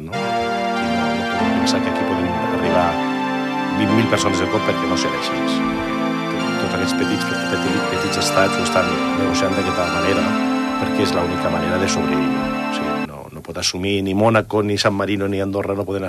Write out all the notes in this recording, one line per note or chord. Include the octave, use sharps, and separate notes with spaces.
A#2 G3 A#3 F5
G5
A#2 A3 C4 A5
D3 G3 C4 A5
E3 G3 C4 C6
D6
E3 A3 C4
A#2 F3 C4 F6
G6
F6
D3 G3 A#3 F6
E6
D6
D3 G3 C4
E6
F6
D3 A3 C4 E6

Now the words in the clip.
no? I no, no podem pensar que aquí poden arribar 20.000 persones de cop perquè no serà així. Eh, tots aquests petits, petits, petits estats ho estan negociant d'aquesta manera perquè és l'única manera de sobreviure. O sigui, no, no pot assumir ni Mònaco, ni San Marino, ni Andorra no poden